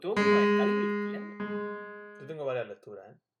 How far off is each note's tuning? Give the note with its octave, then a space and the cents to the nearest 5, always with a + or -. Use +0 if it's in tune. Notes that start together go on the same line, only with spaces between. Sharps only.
G#3 -15
G#3 -5